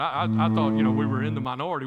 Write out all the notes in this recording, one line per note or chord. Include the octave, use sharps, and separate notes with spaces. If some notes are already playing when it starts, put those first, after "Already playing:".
A2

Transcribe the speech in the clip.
I, I, I, thought, you know, we were in the minority.